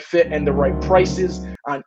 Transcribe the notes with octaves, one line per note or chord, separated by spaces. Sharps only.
C#2 D3 D#3 F#3 A3 C4